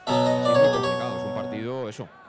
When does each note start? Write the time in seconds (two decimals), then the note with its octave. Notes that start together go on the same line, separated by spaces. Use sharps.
0.07 B2 F#3 B3 E5
0.26 D#5
0.45 D5
0.55 C#5
0.64 G#4
0.73 G4
0.83 C#5